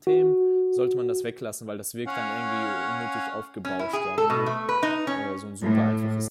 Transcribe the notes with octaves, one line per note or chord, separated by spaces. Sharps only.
F#4
C#4 C#5 F5 F#5
C#4
E4
G#4
A4
B2
A3
B4
D#4
C#4
A2